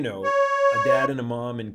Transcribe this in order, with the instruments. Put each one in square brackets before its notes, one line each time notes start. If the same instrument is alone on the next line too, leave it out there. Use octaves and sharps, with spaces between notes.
[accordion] C#5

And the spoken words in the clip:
know a dad and a mom and